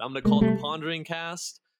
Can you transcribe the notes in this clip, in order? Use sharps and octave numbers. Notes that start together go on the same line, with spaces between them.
C3 G#3 A#3
C3 G3 A3